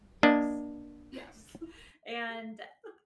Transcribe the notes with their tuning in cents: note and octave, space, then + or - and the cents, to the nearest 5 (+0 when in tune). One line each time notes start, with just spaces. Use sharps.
A#3 +30 D4 +0 D#5 +0